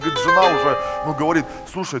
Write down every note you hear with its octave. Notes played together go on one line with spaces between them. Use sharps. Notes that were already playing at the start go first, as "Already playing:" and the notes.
A4
B4
C5
C4 F4 G#4 D5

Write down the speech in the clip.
говорит, жена уже, ну, говорит, слушай,